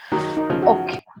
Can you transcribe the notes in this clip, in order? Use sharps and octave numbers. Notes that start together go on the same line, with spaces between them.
D#3 F#3 D#4
D#4
C#3 F3
F#4